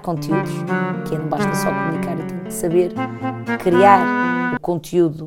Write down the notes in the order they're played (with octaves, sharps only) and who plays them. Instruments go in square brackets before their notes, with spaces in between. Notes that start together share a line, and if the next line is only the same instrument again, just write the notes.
[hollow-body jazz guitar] D3
[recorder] G3
[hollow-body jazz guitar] F3
[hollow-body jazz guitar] D3 [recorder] F#3
[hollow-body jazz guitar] A#3
D3
[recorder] G#3
[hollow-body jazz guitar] F#3 [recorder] G3
[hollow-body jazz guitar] C#3
F#3
F#3
A3
A3
[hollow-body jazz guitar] A#2 [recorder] C4
[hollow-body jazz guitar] A#2 [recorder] C4
[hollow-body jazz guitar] A#2 [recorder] A#3
[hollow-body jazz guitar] A#2 [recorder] B3
[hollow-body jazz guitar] G#3
F3